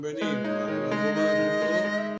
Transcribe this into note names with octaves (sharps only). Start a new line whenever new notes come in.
C#5
G#3 B4
D#4 C#5
D#3 C#5
G#3 D#5
D#3 D#5
D#3
G#3
G#3
E5